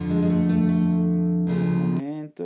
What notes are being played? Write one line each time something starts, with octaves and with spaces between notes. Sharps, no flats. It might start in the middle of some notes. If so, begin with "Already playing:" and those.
Already playing: F2 D3 F3
G#3
G#3
A3
A3
A3
D2 C#3 F3